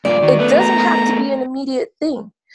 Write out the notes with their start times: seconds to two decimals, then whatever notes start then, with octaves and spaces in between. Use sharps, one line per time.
0.05 G2 A#2 F4 D5
0.23 D#3 F#4
0.39 A3 B3 B4
0.60 A#5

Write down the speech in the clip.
It doesn't have to be an immediate thing.